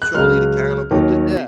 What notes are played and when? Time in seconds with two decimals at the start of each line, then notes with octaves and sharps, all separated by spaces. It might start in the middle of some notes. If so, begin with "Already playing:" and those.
0.02 F#6
0.14 C#2 C#3 F#3 F6
0.91 D#2 D#3 F#3